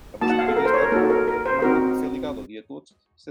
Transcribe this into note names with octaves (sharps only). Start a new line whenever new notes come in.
A#3 D#4 F#4 A5
F#5
F5
A4
A#4
C5
C#5
A#4
A#3 D#4 F#4 A4
A#4
A#4
C5
C4 D#4 F#4 A#4